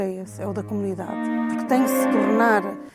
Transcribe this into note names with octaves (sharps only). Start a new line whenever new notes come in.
G#2
A#3 D#4
G#3 C4 D4 F4 C5 C#5